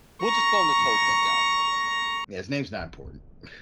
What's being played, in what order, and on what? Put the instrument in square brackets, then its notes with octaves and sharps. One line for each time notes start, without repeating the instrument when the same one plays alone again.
[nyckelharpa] A#5 C#6